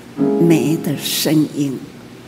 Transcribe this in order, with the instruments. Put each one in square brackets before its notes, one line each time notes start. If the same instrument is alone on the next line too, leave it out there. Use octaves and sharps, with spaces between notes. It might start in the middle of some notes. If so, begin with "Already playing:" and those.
[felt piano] G#3 A#3 C#4 E4 G#4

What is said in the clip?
美的声音，